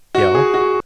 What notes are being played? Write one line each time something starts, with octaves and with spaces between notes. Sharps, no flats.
F#4
G#4
F#4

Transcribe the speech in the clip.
Joo.